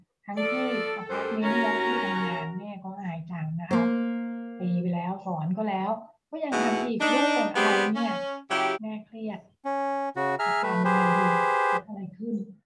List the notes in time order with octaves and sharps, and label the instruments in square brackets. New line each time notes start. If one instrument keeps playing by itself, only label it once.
[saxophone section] F3 D5 [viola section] A4
[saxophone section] F#2 G4 C5
[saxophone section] D#2 C#4 [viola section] F#4 A#4 A#5
[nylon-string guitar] A#3 C5
[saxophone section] G#2 B2 E3 E4 G#4 F#5
D4 D#4
G3 B3 C4 D4 G4 G#4
C#4
C#3 F#3 E4 G4
[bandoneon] C#4
C#3 F#4
G#4 E5 A#5 F6
A3 B4
G4 G#4 B4 C5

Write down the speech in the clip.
ทั้งที่อพาร์ตเมนต์และที่ทำงานแม่ก็อายจังนะคะตีไปแล้วสอนก็แล้วก็ยังทำอีกลูกเป็นอะไรเนี่ยแม่เครียดจัดการยังไงดีเกิดอะไรขึ้น